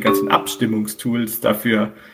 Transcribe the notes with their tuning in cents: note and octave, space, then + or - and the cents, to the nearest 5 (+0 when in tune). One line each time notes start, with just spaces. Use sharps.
D4 +0 G4 +0 C#6 +0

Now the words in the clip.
ganzen Abstimmungstools dafür